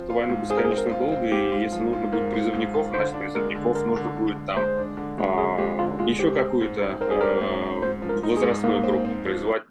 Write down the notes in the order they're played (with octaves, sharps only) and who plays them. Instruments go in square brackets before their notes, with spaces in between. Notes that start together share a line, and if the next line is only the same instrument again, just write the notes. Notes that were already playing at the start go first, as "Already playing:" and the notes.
Already playing: [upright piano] F3 C4
F4
G#2
[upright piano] C4 [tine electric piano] G#4
[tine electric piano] A#4
G#4
[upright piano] C4
[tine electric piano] A#4
[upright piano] F4
C4
[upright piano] G#2 [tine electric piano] G4
[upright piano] F4
F3
F4
[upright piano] G#2 [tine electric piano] A#4
[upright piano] F4
G#2
F4
[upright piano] D3 [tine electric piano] C5
[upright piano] D4
[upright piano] G#3 [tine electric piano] A#4
[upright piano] D3
[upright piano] D3 [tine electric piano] A#4
[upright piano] D3
D3
D3
[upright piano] G#3 [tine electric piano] C5
[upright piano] D4
D3
G#3
[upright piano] D3 [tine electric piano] G#4
[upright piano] G#3 [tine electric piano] G4
[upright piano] D3 [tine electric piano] F4
[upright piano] G#3 [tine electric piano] F4
[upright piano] C4 [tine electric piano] G4
[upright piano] C4
G#2
C4
[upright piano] C4 [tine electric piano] A#4
[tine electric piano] G#4
[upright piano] C4 [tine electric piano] A#4
[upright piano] G#2
C4
[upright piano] G#2 [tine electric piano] C5
[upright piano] F3
[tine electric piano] A#4
[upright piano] D#4
[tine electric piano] G#4
[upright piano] G#2
[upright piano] G#2 [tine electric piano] A#3
[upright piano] C4
C4
F3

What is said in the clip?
эту войну бесконечно долго, и если нужно будет призывников, значит призывников, нужно будет там а, еще какую-то а, возрастную группу призвать